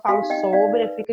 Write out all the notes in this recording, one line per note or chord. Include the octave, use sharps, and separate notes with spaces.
G4 F5 G#5
D#4
D#5 G5
D#4
D#4 D5 F5
D#4
B4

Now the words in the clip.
falo sobre, fica